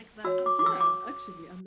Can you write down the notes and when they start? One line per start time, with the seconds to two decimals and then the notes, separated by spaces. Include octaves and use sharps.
0.24 F#4 C#5 E6
0.46 D6
0.59 D6
0.66 E6
0.81 D6